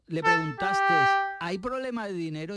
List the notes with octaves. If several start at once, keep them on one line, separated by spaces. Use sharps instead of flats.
A4
G4